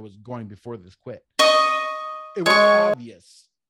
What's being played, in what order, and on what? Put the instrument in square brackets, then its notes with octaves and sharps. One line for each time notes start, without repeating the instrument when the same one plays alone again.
[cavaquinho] D#5 C#6 D#6
[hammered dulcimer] G#3 [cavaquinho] C#5 C#6